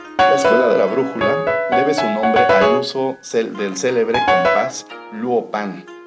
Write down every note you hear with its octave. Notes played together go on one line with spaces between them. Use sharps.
C#5 F#5
B4 E5
G#4 C#5
B4 E5
C#5 F#5
E5 G#5
C#5 F#5
C#5 F#5
B4 E5
G#4 C#5
G#5
C#5 F#5
B4 E5